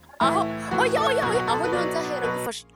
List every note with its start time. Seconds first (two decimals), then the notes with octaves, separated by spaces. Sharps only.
0.21 A2 E3 E4
0.71 A2 E3 F#4
0.97 A4
1.22 B2 F#4
1.26 F#3
1.35 F#4
1.48 A4
1.64 B4
1.73 B2 F#3 D5
2.24 B2 F#3 B4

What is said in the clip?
aho oya oya oya. Aho ni ho nzahera ngufasha.